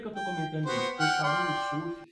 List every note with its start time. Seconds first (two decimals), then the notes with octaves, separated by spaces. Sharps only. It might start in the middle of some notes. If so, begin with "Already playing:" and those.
0.16 G5
0.66 B3 F#4 C5
1.00 F#5 G5 F6
1.23 D5 G5 C6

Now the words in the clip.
que eu estou comentando isso? Porque o Salinho Surf